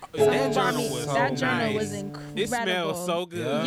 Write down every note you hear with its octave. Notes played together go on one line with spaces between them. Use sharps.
D3 G#4 E5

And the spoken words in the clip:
Oh, Someone that bought journal me- was that so journal was incredible. It smells so good.